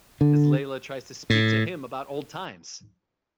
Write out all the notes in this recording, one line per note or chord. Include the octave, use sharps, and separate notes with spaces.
D3
A2